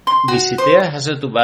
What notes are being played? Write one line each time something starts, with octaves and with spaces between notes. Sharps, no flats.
C6
F#4
C5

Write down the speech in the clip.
visité a Hazrat